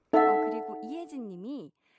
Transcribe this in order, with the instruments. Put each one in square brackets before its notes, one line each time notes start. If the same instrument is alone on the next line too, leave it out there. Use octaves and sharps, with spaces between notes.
[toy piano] D#4 F#5 [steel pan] A4 E5 A5